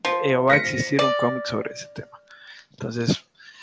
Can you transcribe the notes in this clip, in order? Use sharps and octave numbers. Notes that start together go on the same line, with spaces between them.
F3
A#6 B6 C#7
D5